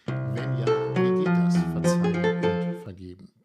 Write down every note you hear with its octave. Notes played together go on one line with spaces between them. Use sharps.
C2
C2
C2 A4
F#3
F3
E2
F3 C5
G#4
F3
A4
F3 A4